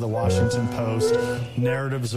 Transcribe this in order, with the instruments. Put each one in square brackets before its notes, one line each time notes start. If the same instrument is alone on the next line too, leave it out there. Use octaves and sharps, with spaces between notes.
[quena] C5
[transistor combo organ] F#2 [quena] A#4
[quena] B4
[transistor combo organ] B2
[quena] A4
A#4
B4
B4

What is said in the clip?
the Washington Post. Narratives